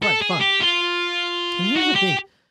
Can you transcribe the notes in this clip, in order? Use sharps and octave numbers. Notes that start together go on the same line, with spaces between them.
A4
G#4
G4
F4
F#4
G4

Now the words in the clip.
Great fun. And here's the thing